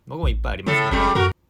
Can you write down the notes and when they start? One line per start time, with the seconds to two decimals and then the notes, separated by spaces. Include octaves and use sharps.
0.23 A1
0.66 A2 C#3 A4
0.91 F#1 F2 G3 G#3
1.15 F#2 F#4 A#4